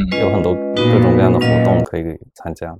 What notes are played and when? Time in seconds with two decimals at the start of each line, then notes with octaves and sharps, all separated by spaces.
0.11 G#3 C#4 F4 B4 D#5
0.77 A#2 B3 D#4 F#4 B4
1.40 A#2 F#3 C#4 F4 B4 D#5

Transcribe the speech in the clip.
有很多各种各样的活动可以参加。